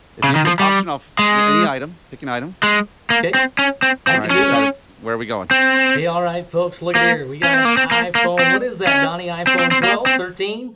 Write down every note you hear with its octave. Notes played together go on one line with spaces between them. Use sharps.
C#3
D#3
F3
G3
G#3
G#3
A#3
C4
C#4
C4
C4
C#4
C4
A#3
C#4
C4
A#3
C4
A#3
A#3
C4
C#4
C4
C4
C4
A#3
C4